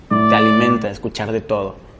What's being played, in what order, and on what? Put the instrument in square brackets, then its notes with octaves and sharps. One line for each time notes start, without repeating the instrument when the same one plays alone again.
[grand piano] A2 [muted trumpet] D5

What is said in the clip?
te alimenta escuchar de todo.